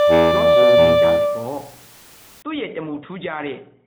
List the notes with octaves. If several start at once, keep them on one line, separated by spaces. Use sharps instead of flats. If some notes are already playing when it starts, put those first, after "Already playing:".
Already playing: D5
E2
E2
B2
E2
E2